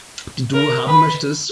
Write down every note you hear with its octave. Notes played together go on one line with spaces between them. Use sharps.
A#4
B4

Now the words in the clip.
die du haben möchtest.